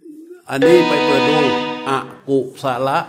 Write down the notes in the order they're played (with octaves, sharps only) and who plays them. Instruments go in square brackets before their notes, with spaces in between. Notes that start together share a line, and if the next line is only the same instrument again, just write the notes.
[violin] B3 D#4 [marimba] B4